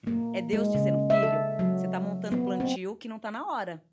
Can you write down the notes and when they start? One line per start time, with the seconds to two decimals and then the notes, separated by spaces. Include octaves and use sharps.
0.07 A#3
0.53 G#3
0.75 C#3
1.10 E5
1.23 A4
1.59 F#3
2.32 B3
2.60 C4